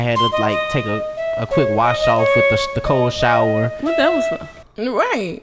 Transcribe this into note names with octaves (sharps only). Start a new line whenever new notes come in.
C6
D#5
D#5
E5
C#5
D#5
D#5
C#5
D#5
D#5
E5